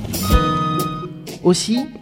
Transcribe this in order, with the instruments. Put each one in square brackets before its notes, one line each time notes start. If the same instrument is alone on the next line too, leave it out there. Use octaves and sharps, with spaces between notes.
[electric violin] D#6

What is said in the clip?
Aussi,